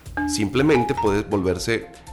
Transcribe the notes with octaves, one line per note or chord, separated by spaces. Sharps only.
D4
G#5
A#5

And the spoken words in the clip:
simplemente puede volverse